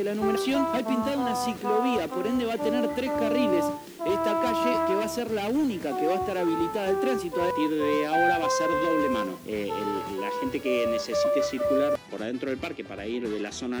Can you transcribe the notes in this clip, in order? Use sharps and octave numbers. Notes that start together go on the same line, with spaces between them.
G4
E4
A3
B3
B3
C4
D4
D4
E4
F#4
A4
G4
B4
C5
G5
C5
A4
B4
D5
D5
D5